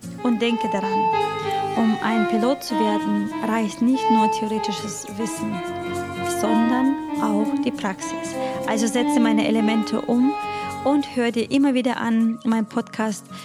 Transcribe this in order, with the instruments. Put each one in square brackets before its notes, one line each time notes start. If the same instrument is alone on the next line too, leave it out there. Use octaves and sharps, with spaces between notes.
[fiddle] G#4
A4
A4
G#4
G4
F#4
F4
D#4
E4
A4
G#4
E4
F4
F4
F4
D#4
D4
C#4
E4
C4
C#4
D4
G#4
G#4